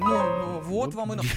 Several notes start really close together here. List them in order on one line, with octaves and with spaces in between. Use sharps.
B5 D#6 C#5 A#5 C5